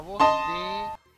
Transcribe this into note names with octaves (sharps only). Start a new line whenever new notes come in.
D#5 A5 C6